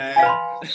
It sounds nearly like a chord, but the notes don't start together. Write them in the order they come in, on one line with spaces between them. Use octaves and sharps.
G#5 F5 B4 B5 C6